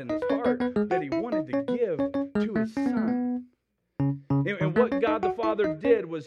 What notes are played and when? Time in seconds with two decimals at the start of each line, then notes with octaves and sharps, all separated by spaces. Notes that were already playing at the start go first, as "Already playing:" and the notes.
0.10 D#4 D#5
0.22 B4
0.30 C#4 C#5
0.45 B3 B4
0.60 B3 B4
0.76 G#3 G#4
0.91 F#4 F#5
1.12 E4 E5
1.32 D#4 D#5
1.53 C#4 C#5
1.68 B3 B4
1.99 C#4 C#5
2.14 C#4 C#5
2.35 G#3 G#4
2.56 A3
2.77 C#4
2.86 B3
2.97 A3
3.08 B3
4.00 C#3 C#4
4.30 C#3 C#4
4.61 D#3 D#4
4.76 A3 A4
4.92 C#4 C#5
5.07 D#4 D#5
5.23 F#4 F#5
5.43 E4 E5
5.64 D#4 D#5
5.85 C#4 C#5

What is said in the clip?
in his heart that he wanted to give to his son. And, and what God the Father did was